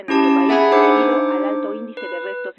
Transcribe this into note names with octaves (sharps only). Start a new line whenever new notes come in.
C#4 E4 G4 A5
G#4 E5 F#5 G#5 B5 G#6
D4 D#4 C5 D6
B4